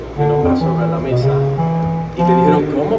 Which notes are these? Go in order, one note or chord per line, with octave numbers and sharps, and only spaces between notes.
D3
F2
E3
B2
C#3
E3
F3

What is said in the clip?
mi nombre sobre la mesa y le dijeron, ¿cómo?